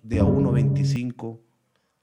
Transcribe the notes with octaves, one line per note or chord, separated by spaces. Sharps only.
F#2
G3
C#3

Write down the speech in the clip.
de a 1.25.